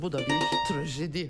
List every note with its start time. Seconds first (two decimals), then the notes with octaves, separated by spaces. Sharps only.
0.18 D5
0.29 A#5
0.41 A#5
0.52 A#5